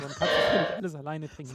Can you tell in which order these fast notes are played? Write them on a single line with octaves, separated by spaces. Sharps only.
D#5 C5 A#4 D5